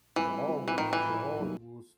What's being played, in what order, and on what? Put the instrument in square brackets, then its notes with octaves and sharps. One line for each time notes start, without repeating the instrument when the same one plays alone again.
[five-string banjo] E3 [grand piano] G3 C4 F4
[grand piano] G3 C4 F4
[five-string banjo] E3
[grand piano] A2 F3 A3 [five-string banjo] D#3
[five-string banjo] E3
[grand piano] A2 F3 A3
F#3 A#3 D#4